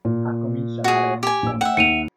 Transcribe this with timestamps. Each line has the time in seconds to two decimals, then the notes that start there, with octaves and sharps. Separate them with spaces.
0.05 A#2
0.84 F#4 G#4
1.23 G4 G#5
1.42 A#1 E6
1.61 E5 F#5 G5
1.77 D#2 C#7 D#7 F7